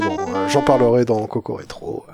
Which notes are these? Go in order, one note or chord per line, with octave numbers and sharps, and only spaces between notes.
E4
D#4
G4
B3
D4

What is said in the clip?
Bon, euh, j'en parlerai dans Coco Rétro.